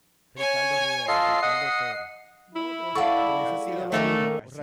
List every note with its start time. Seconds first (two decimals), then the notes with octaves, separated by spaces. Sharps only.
0.37 C#5 G#5
1.08 F4 A4 D#5 C7
1.42 D#5 F#5 D#6
2.54 E4
2.95 A4 D5 F5 F#5 C#6
3.92 D#3 A3 A#3 C#4